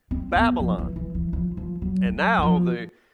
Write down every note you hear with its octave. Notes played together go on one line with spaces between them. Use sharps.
C4
B3
F3
E3
E3
E3
F3
F3
F#3
F#3
F#3
F3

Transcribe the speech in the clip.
Babylon. And now the,